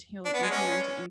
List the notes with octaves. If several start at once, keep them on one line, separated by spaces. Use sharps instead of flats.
D4
B3
G#3
C#4